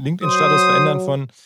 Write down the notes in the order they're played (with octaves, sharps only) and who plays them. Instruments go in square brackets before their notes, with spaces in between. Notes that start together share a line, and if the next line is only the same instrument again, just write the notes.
[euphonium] F#3 [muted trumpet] C5 [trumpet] D#6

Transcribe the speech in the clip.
LinkedIn-Status verändern von